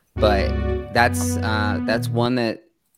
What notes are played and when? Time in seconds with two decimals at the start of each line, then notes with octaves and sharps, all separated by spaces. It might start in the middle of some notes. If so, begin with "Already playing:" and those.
0.16 C#2 G2 B3 C#4 F#4 D5
0.96 F#2 B3
1.93 A#2 D#3